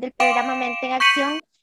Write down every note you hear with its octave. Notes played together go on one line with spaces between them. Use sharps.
F5 G5 C6 D6 D7 E7
C#6 G6 B6 C#7 D#7 F#7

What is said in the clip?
del programa Mente en Acción,